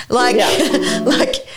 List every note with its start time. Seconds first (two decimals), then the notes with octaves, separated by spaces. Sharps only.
0.18 D#4 F#4 A4 C5
0.43 F#4 G4 C5 D5 E5 F#5
0.70 F#3 D4 F4 F#4
0.86 F3 A3 E5
1.07 B3 D#4 E4 B4